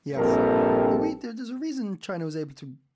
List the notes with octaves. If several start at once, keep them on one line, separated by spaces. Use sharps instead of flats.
A#1 G2 C4 G4 A4 A#4